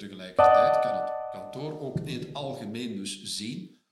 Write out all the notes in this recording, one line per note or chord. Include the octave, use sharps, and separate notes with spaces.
D5 D#5 F#5 A5